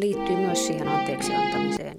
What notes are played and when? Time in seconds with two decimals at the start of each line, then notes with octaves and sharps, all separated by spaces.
0.13 G#3 C4 E4 G4 A#4
0.49 A#3 E4 G#4 C5
0.84 C#3 G3 C4 G4
1.20 G#3 C4 F4 G#4
1.55 G#3 C#4 F4 A#4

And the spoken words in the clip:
liittyy myös siihen anteeksi antamiseen